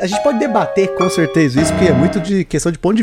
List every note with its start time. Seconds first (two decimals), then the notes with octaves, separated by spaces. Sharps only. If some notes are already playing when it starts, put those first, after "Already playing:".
0.12 D#5 F#5 G#5
0.43 C#5
0.79 G4
0.99 C#6 D7
1.57 C#2 F#2 D#3 E5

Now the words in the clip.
A gente pode debater com certeza isso, porque é muito de questão de ponto de